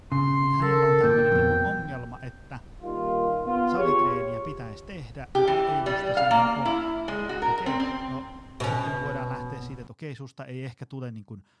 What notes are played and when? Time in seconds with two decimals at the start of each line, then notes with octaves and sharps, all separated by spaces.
0.12 C#3 C6
0.62 A4 A#4
1.04 A#2 G5
1.32 F2 B2
2.82 A#2 D#3 G3 F4
3.45 B3 F4
3.76 F4 G4 G#4 C#5
5.35 G4
5.47 E3
5.86 G3
6.17 F5
6.31 A#3
6.65 E4
7.08 G#3
7.29 F#4
7.42 A#4
7.66 C4
7.80 C4
8.60 B2 C#4